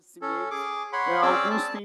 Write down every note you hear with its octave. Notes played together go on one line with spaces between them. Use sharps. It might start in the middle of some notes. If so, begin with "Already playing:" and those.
C#4 A4
G#4 D6
C#5 F#5 B5 C6
C4 C#4 G#4 D5 D6 E6
A5